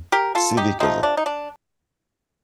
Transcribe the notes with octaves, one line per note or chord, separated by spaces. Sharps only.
G4 A#4
F4 A4
D#4 G4
C3 F3 A3 C4 D#4
D4
D#4
D4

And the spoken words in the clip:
פסיבי כזה.